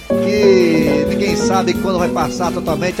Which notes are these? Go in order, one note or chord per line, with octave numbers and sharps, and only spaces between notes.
A#2 G3 C#5
A#2 G3 B4
B2 G#3 B4
C#5
B4
B2 G#3
G#4
A#2 G#3 A#4
A#2 G#3
B2 G3 B4
B2 G3
C#3 G#3 G4